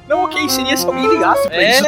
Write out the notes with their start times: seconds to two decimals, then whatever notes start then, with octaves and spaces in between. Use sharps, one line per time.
0.12 D#4
0.34 F#4
0.47 C4
0.65 C4
0.78 F3
0.90 C4
1.03 A4
1.15 E4
1.34 C#5